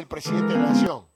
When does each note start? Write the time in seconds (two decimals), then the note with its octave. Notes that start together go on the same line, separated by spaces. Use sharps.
0.25 D3 E3 F3 G#3
0.41 A#4
0.54 B3 C#4 F5 G#5
0.69 F3 G#3 B3 C4 D#4 F4